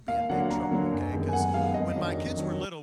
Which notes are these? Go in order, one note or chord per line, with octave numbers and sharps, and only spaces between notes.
D#2 F5
D3 F#3 A#3 D4 F#5
D#2 A#5
D3 F#3 A#3 D4
F#2
D#3 G#3 B3
G#5
F#2 F#5
D#3 G#3 B3 F5
F2 D#5
D#3 F#3 D4
F2
D#3 F#3 D4